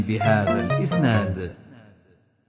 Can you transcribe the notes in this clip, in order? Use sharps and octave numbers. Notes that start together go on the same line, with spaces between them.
F5
C#3 E5
F3 A#3 E5
D5
C#3 D#5
F3 A#3 D#5
G2 C#5